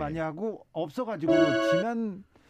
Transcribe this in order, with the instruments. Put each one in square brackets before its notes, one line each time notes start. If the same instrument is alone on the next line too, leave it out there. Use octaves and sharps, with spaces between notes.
[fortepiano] E4 [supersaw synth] C#5 F#6